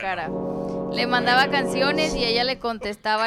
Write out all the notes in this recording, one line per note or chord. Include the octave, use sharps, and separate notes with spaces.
D#2 C#3 F#3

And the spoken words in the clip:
cara. Le mandaba canciones y ella le contestaba